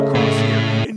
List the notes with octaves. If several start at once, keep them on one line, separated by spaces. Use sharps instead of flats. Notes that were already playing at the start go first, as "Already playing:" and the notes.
Already playing: C#3 A3 C#4 A4 D#5
A#2
A2